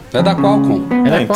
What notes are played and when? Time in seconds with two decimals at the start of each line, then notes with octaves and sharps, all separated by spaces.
0.19 F2
0.38 C#3
0.91 B3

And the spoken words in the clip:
É da Qualcomm. É da Ah, então.